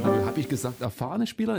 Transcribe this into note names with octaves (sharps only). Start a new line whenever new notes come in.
G3 A#3 C4 G4 D5